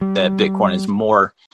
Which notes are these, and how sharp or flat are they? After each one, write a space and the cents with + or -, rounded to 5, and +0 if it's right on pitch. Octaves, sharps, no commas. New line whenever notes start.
G3 -30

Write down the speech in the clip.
that Bitcoin is more